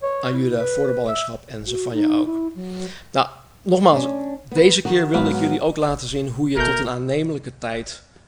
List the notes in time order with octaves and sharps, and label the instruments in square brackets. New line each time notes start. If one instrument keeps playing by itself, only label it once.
[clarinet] C#5
E4
B4
E5
[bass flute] F#4
D#4
E4
F#3
[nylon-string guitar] C#4 D4
B3 B4
D#3 F#4
G#2 F#3 B3 F#4 B4 F5
[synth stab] B2 A3 G6 [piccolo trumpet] A#4